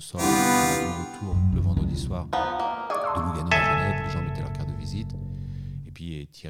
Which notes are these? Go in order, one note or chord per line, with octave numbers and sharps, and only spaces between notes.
C2 D3 B3 F4 G4
F#2
C#3
C#2
D#2
F3 B3 F5 A#5
A#3
G#4 D5 C#6 D6
A5 C6 E6
F#1 G#2 A4 E5 G#5